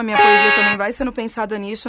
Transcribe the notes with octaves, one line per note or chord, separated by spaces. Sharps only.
C#4 D#4 G#4 C#5 G#5